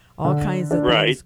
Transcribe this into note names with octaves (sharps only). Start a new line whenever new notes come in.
D3
D4